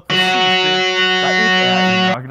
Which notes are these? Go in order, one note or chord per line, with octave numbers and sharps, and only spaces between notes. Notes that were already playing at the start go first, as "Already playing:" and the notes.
F#3 F#4